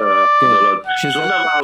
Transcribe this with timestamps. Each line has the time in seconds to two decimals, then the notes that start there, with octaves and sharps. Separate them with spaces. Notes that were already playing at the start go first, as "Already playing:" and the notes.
Already playing: D5
0.86 F#5